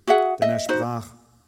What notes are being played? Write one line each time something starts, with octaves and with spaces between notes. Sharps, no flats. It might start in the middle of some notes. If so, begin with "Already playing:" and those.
F#4 G#4 E5 F#5
D#5 E5
D#4 F#4 C5